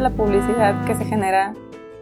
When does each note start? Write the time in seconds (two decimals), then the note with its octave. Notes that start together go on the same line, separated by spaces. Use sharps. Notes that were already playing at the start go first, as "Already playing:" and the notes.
Already playing: G#1 G#2 D#3 G3
0.21 B3
0.58 G#2 D#3 F#3